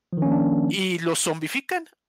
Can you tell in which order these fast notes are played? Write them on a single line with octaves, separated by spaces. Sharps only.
F3 D#3 C#4 A#3 D4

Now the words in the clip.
Y lo zombifican.